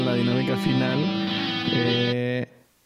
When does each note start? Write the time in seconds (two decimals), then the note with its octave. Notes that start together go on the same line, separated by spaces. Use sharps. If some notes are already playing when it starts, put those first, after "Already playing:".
Already playing: E3 G3 E4 G4
0.10 E4
0.30 G4
0.49 G4
0.68 A2
0.88 E3
1.08 A2
1.27 A2 B3
1.36 C#4
1.46 E3 B3
1.65 A2 B3
1.85 G3 B3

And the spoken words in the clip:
la dinámica final. Eh,